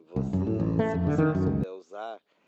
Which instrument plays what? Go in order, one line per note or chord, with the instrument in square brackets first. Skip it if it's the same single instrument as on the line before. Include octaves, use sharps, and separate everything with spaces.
[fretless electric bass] C2
F#2
A2
A1
A3
F2
D3
D#3
F#2
C#2